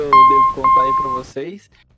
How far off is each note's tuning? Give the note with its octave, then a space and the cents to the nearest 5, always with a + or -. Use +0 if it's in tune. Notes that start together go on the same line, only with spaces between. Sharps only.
C6 +20
C6 +20